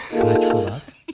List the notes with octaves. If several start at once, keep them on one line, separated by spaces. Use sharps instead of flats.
A#3 D#4 F4 G#4 A4